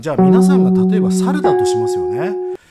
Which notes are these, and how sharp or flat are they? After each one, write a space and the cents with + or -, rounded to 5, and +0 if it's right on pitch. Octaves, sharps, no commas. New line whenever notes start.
F#3 +0 F#4 +20
F#4 -25 G#5 -20